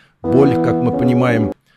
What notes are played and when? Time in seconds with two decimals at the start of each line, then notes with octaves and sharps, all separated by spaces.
0.24 E3 B3
0.92 C#3 C#4
1.11 B2
1.27 G2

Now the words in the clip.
Боль, как мы понимаем,